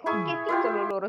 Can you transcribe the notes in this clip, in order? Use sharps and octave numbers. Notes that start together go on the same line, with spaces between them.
E4 G#4 G#5 C#6
E4 F4 G4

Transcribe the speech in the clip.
con che titolo loro